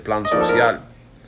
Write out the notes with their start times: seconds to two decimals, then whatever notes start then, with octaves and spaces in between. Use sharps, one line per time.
0.25 D#5
0.31 F3 A#3 D#4 D5
0.41 A4
0.49 A#4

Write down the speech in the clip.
plan social.